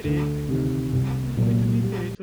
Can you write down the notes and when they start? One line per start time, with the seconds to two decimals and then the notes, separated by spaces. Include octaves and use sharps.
0.04 D2
0.48 C3 D#3
0.93 C2
1.36 A#2 F#3 A#3
1.81 G3